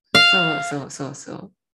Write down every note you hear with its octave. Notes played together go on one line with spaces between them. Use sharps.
F5